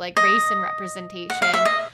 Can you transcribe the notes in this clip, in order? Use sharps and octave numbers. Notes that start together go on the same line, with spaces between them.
D#5
F#5
F5
E5
D#5